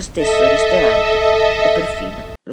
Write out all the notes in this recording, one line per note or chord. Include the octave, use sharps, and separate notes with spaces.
A4 D#5 E5